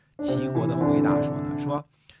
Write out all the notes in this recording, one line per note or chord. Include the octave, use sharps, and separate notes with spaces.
D4
C3 C4
E3 E4
C4
D3 D4
D3 D4